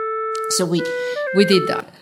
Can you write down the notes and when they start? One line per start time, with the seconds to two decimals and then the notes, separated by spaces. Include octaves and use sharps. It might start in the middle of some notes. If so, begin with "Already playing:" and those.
Already playing: A4
0.78 B4
1.16 D5
1.27 C5
1.40 C5
1.53 A4